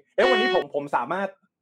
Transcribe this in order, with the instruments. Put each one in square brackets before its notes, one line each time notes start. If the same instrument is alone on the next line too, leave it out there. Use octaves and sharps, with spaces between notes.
[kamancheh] F#4